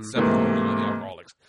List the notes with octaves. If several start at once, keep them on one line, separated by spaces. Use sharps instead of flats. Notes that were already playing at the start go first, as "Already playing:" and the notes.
G#2 C3 E3 A3 A#3